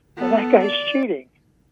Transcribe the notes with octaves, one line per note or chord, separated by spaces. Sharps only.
B3 A4
D5